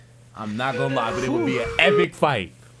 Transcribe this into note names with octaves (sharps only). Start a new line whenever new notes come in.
B4
C#5
F#4
A#4
G#4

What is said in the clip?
I'm not gonna lie, but it would be an epic fight.